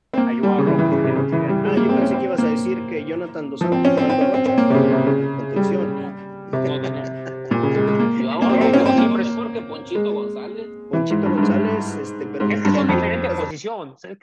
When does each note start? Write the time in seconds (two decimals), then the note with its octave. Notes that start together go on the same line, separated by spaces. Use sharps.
0.13 C4
0.18 A#3
0.43 G3
0.58 C#3
0.67 E3
0.79 E3
0.92 C#3
1.04 C3
1.16 C#3
1.32 E3
1.49 G3
1.64 G#3
1.77 A#3
1.89 C4
2.02 C#4
2.14 C4
2.38 A#3
3.61 F3
3.72 C4
3.85 C#4
3.97 C4
4.09 C4
4.21 C#4
4.34 C4
4.46 C4
4.58 A#3
4.70 C3
4.74 C#3
4.91 C3
5.07 C#3
5.56 G3
6.53 C3
7.51 A#2
7.63 C#3
7.76 G#3
7.87 G#3
8.00 A#3
8.42 A#3
8.49 C4
8.61 C4
8.74 C#4
8.86 C4
8.98 A#3
9.95 G#3
10.93 E3
11.10 G#2
11.26 G2
11.38 G2
11.42 G#2
12.40 G#2
12.65 G2
12.89 F2